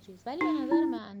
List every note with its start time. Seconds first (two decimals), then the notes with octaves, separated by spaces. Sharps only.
0.41 D#4
0.71 E4